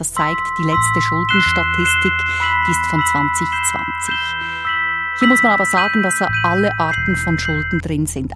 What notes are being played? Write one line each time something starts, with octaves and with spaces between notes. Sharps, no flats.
C6 E6 B6
C6 E6 B6
F#6 C7 E7 G7
F#6 C7 E7 G7
B5 E6 B6 F#7
B5 E6 B6 F#7
G6 C7 E7 G7
G6 C7 E7 G7
E6 B6 F#7
E6 B6 F#7
G6 D#7 F#7
G6 D#7 F#7
G6 C7 F#7
G6 C7 F#7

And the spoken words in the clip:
Das zeigt die letzte Schuldenstatistik, die ist von 2020. Hier muss man aber sagen, dass alle Arten von Schulden drin sind.